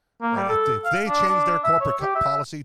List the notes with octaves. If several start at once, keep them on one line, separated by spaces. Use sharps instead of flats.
A#3
G3
A4
F5
D4
D4
E5
C#5
G4
E5